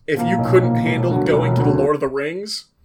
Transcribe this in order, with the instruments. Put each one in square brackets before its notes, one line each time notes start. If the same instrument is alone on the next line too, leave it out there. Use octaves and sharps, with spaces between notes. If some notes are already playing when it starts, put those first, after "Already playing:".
[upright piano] A#2 F3 A#3
B1
A#2 F3 A#3
E1
D2 D3 F#3
E1
D2 D3 F#3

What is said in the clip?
if you couldn't handle going to The Lord of the Rings,